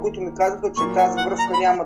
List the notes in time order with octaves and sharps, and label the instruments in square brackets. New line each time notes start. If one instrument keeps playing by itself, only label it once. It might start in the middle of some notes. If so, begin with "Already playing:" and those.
Already playing: [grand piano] D#3 A#3 E4 A#4
[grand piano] A#2 F#3 A#3 [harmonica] C#6
[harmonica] G#5
F#5
A#5
B5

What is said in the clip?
които ми казаха, че тази връзка няма